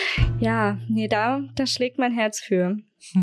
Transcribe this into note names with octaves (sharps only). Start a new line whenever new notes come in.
A#2 E4